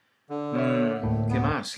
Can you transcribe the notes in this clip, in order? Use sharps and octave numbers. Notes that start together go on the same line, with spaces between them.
D3
C#5 E5
D2 A2 A#3
B3